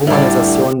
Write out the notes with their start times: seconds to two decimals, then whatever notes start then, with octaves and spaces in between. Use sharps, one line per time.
0.07 A2
0.10 G3
0.13 D3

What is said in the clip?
humanización